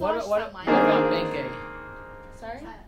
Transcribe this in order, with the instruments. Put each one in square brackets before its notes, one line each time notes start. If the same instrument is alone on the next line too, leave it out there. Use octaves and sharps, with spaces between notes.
[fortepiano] D#3 A#3 C4 D4 D#4 G#4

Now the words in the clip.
What, what, someone. what about Bengay? Sorry. Uh,